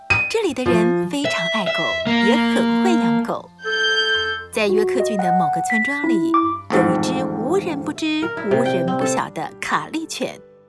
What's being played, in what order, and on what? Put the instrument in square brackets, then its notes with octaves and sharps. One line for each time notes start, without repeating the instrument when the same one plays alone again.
[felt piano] D#7
F3
[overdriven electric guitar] E5
E5
A#3
[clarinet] A4 [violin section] G6
[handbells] F#4
D#5
F#5
B6
E4
D6
[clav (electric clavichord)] A1 F2 G#2
[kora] A#4
E4
C3
G5
C4
A4